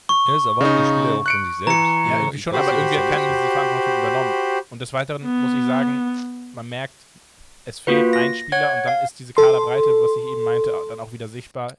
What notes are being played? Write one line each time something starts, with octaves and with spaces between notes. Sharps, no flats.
C#6
C#3 D#4
F#6 C#7 D7
E3 A#5 C#7
F#4 G4 C5 B5
B3
A#3 F4 F#4 B4
A#6
C#5 F#5 G#6
F5
A4 C6